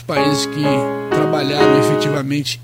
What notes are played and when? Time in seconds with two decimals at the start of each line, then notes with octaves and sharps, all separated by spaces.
0.16 G#3 C#4 G#4 C#5
0.63 G#3 C#4 G#4 C#5
1.10 G#3 D#4 F#4
1.58 G#3 D#4 F#4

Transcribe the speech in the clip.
países que trabalharam efetivamente